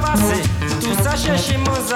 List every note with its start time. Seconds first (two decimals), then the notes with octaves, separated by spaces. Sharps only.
0.14 G#3
0.90 G3
1.28 F3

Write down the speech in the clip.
passé, tout ça chercher m'en